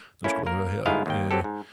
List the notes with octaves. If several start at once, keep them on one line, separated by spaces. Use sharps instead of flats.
A3 A#3 C#4 E4
A#3 A#4
G1 G#2 B3 E4 D#5 F5
D#2 A#3 G5
F#3 C4 G4 A4
G#2